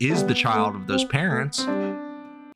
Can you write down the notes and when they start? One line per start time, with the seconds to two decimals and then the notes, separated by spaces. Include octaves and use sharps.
0.10 A3
0.14 G3 B3
0.53 A3
0.91 C4
1.30 A3
1.58 C4
1.67 G3 D4